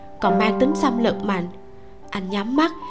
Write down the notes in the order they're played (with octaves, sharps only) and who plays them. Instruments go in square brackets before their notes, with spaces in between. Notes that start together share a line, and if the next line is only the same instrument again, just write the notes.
[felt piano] G3 F5